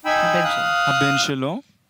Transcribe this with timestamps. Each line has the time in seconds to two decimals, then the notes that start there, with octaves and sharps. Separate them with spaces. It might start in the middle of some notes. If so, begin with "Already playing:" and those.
0.05 D#4 G5 G#5 B5 E6
0.44 F5 D#6 F#6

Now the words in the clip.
הבן שלו. הבן שלו,